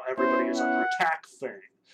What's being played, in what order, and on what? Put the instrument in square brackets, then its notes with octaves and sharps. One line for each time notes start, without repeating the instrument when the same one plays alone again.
[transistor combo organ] B3 C#4 E4 [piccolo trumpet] C5
[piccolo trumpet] F#5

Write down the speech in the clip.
everybody is under attack thing.